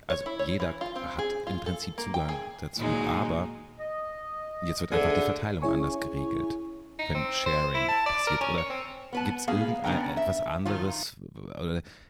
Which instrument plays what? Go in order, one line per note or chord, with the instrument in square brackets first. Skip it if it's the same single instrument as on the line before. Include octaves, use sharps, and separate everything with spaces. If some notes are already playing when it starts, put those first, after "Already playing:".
[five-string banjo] C#5
E4
C#5
E3
F4
C4
G#4
F4
A4
A#3
G5
G#4
[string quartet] A#2 D#3 F#3 G#3 D#4
[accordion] D#5
[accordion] D2 [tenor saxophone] D3 [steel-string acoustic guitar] G#4 A4
[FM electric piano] C#4 E4 G#4 C#5 G#5 C#6
[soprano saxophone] D#4
C4
C5
E4
A5
D5
A#4
C#4
C#5
C4
[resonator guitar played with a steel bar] B3 B4 A5
A#3 B3 G#4 F5
C#3 B3 D4 G5 A#5
E5
D#3 F3 F4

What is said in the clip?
Also jeder hat im Prinzip Zugang dazu, aber Jetzt wird einfach die Verteilung anders geregelt, wenn Sharing passiert. Oder gibt es irgendetwas anderes oder